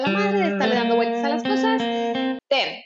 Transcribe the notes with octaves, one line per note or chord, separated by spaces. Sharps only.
G3
A3
A#3
C4
A#3
C4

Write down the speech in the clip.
la madre de estarle dando vueltas a las cosas, ten.